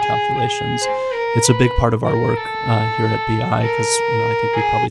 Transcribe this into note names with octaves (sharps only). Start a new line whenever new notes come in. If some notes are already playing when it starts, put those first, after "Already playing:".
Already playing: G#4
G#4
C5
A#4
B4
A#4
A4
A#4
G#4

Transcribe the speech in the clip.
calculations. It's a big part of our work uh, here at BI because you know I think we probably